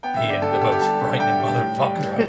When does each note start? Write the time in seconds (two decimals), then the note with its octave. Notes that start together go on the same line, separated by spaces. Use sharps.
0.03 B3 G5
0.16 E5
0.23 D3
0.30 D5
0.42 D3 A4
0.51 G4
0.61 B3 A4
0.72 G4
0.81 G3 A5
1.01 D3
1.20 D3 G5
1.40 G3
1.59 A2
1.78 G3
1.97 A2